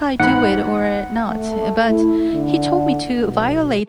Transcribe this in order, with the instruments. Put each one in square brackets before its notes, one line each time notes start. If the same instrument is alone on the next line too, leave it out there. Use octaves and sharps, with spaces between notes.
[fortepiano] G#2 B5 [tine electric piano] F#5
[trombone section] A3
E4
D3
B1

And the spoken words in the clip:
I do it or not. But he told me to violate